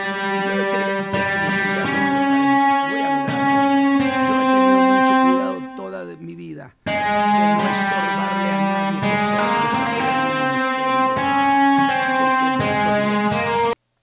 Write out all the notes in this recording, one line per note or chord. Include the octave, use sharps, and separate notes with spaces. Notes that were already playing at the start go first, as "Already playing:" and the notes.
Already playing: G3
G3
G3
C#4
C#4
C4
G#3
G3
G#3
A#3
C4
A#3
C4
C#4
C#4
C4
G#3
A#3